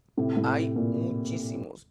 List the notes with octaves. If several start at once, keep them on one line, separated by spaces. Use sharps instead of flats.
A2 C3
A2
A#2